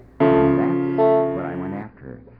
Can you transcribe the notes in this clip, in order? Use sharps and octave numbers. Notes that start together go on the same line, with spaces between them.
C#3 F3 A3
A3